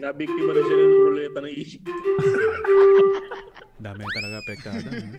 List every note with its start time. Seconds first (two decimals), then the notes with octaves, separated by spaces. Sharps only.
0.27 F4
0.40 G4
0.53 A4
0.61 F4
0.68 G4
1.86 F4
2.04 G4
2.22 G4
2.38 A4
2.65 G4